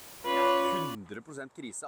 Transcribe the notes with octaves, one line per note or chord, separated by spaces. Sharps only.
C#4 F4 B4 C#5 D5